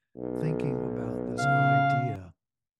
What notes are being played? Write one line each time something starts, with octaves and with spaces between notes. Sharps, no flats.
B1
C#3 F5